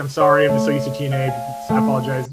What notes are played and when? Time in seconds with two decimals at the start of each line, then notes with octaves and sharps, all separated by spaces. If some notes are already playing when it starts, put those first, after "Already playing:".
0.20 C#5
0.49 A3
1.11 F5
1.28 G#5
1.69 A3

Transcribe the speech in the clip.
I'm sorry, I'm just so used to TNA. I apologize.